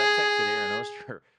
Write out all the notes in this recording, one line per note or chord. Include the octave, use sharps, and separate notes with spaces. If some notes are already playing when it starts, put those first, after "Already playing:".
Already playing: G#4